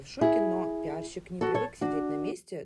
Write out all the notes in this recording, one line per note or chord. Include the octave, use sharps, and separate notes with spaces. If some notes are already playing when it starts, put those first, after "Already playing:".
E4 G#4
F#4 A4
A4 C#5
D4 F#4